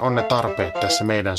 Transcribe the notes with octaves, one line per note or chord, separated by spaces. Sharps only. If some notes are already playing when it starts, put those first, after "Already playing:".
B3
A3 F5
G3 E5
G3
F3 F5
E3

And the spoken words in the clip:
on ne tarpeet tässä meidän